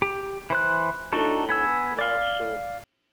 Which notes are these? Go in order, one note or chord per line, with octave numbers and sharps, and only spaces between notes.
G4
E3 C5 F#6
D4 D#4 F#4 A4
B3 G#5 E6
D5 F5